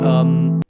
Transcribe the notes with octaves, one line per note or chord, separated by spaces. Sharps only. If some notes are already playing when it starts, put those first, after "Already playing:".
Already playing: C3 E3 A3